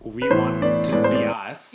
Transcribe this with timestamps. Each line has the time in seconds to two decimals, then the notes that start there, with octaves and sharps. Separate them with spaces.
0.22 B4
0.30 A2 E3 B3 C5
0.62 A2 E3 B3 D5
0.92 A2 G#3 B3 D5
1.04 C5
1.15 D5